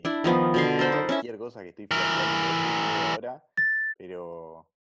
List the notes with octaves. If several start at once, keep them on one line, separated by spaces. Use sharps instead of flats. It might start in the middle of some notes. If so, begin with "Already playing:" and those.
D4 E4
D#3 F3 B3 D#4
B2 D3 C6
A4 A#4 C5 B5
D#4
C#4 E4 E5
E3 A#4
A6